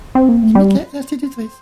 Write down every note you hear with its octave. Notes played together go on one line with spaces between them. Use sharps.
C4
A#3
A3
G3